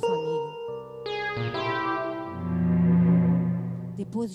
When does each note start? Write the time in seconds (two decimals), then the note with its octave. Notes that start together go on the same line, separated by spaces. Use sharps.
0.03 A#4
1.06 G#4
1.37 A#2
1.54 E4 G4 C5
2.25 F#2 B2 F3